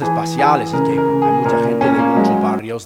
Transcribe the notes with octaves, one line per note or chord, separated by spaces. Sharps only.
E3 G#4
E3 G#4
C#3 A#4
A#4
C#3
G#4
A#2 A#4
A#2 C#4
A#3
F#3 G#3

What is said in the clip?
espaciales, es que hay mucha gente de muchos barrios